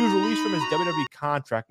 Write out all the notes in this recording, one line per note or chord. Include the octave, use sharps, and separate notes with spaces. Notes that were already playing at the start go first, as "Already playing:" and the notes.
Already playing: D#4 A#5
B5
F#4 A#5